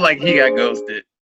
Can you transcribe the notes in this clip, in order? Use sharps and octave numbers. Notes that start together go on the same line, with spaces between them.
C5
D4
G#4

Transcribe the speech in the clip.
like he got ghosted.